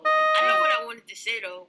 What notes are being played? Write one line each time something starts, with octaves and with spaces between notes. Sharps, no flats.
D#5